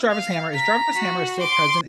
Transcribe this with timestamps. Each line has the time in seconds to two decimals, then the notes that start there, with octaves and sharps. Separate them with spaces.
0.10 F5
0.53 A#5 B6
0.97 F#4
1.40 C6 D6